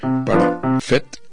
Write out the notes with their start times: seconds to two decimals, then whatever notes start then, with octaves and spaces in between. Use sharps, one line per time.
0.03 C3
0.33 F3 B3 D4 F4
0.63 C3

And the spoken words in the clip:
para FET